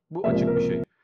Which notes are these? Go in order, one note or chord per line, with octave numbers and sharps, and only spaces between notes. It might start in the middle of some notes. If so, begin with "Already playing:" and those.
C#2 C3 F3 A#3 E5
A#4